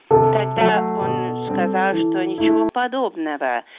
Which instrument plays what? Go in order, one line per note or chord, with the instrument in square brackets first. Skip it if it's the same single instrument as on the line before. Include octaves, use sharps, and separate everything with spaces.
[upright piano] C3 [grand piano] A4
[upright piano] F#3 A3
B2
G3 C4
E3
A3 E4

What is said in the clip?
Тогда он сказал, что ничего подобного.